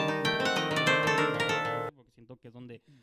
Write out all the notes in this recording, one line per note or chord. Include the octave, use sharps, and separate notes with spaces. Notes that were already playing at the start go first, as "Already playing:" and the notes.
Already playing: D#3 G3 A5
D#4
A3 G5
C4
F#5
D#3 D#5
D#3
D5
A3 C5
D#3 A4
D4 A#4
A#2
A#4
A#2 A4
A#2